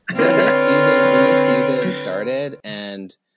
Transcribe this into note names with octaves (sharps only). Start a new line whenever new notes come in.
D3 C4 F4 B4 C#5